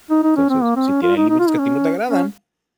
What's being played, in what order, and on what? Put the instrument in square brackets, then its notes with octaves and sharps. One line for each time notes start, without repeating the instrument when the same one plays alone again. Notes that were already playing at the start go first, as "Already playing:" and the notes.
[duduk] D#4
D#4
C#4
C4
A#3
C4
C#4
F4
D#4
D#4
F4
D#4
C#4
C#4